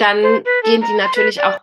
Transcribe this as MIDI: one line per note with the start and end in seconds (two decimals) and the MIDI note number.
0.23 0.37 72
0.45 0.62 71
0.63 0.76 69
0.81 0.97 82
1.04 1.13 84
1.15 1.29 71
1.37 1.54 74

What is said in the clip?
dann gehen die natürlich auch